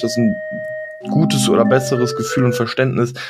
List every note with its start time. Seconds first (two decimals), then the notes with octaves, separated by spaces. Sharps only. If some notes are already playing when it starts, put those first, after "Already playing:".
Already playing: D#5
1.03 B2 G#3 C4
1.66 D5
1.97 A4
2.29 B4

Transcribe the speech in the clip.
das ein gutes oder besseres Gefühl und Verständnis,